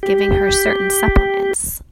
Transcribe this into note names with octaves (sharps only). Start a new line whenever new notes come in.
G4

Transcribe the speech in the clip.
giving her certain supplements.